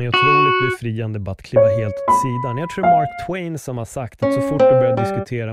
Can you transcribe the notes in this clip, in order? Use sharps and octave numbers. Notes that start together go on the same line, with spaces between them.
F#4
C#5
B5
F5
C#4
C4
G3